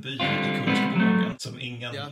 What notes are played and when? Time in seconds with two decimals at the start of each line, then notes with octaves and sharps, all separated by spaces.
0.20 D3 G3 C4 F4
0.67 G3 G#3 B3 C4
0.96 F#3 A3